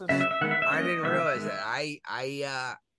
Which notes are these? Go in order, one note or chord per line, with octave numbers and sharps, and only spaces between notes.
C#3 F#3 B3 E5
E5
E5
D#3 G#3 B3 F#5
E5
E5
F#3 A#3 C#4 D#5
D#3 G#3 B3 E5
D#3 G#3 B3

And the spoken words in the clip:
and s- I didn't realize that. I I uh